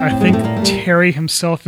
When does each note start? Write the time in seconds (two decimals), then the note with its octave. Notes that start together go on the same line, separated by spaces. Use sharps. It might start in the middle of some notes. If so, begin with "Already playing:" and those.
Already playing: C4
0.11 A2
0.21 G#3
0.28 A2
0.33 A3
0.44 A#2 A#3
0.56 A3
0.62 G3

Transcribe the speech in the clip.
I think Terry himself